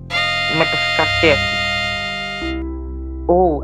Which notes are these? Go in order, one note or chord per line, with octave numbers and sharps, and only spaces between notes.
D#5 F5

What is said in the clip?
não é para ficar quieto? Ou